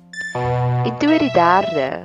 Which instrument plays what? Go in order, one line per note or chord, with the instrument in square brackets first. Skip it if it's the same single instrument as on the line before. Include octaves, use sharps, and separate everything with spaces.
[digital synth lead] A6
B2
E5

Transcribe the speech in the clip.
En toe het die derde